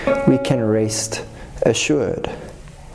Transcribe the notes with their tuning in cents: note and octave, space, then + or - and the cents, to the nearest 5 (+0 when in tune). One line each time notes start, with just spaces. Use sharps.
C#4 +0 C#5 +0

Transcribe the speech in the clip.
we can rest assured.